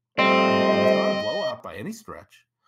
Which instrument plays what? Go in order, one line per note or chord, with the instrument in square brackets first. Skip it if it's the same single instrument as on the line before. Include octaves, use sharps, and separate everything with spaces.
[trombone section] F2 A3 C5 [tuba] G3 [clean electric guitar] C4 [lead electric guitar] D#5